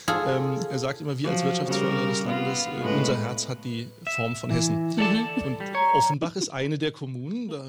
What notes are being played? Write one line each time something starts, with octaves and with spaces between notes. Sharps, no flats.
F4 G#4 A4
F3 F#3
C#3 G3 A#4
B3 F4
A2 G#3 B4
E5
E3
A4 D5 A5
G3
C#5 A#5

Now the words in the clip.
Ähm, er sagt immer, wir als Wirtschaftsförderer des Landes, äh, unser Herz hat die Form von Hessen. Mhm. Und Offenbach ist eine der Kommunen,